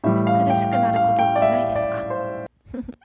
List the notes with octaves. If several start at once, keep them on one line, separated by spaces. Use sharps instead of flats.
A2 E3 G3 E5
F5
G5
F5
F5
G5
D5
E5
D5
C5